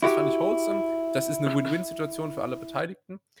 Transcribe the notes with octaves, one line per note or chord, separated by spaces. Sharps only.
E4 F#4 G4